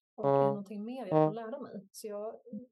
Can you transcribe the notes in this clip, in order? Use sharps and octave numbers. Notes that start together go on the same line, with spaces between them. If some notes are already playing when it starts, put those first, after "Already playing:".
C#3
D#3